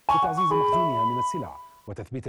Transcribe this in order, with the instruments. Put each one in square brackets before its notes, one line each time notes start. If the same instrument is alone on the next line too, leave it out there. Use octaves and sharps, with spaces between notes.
[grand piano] G#5 [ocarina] C#6
[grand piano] F#5
[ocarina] C#6
[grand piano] G#4 [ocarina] B5
[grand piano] E5